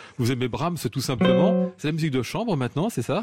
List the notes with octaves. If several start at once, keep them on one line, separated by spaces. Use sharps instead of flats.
F#3 C5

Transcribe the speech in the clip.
vous aimez Brahms tout simplement. C'est la musique de chambre maintenant, c'est ça?